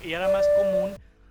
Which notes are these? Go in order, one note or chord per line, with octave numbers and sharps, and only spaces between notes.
D5